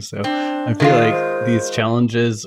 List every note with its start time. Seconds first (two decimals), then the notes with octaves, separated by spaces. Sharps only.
0.24 C4 D4
0.80 D#3 G#3 F4
1.11 C5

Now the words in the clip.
So I feel like these challenges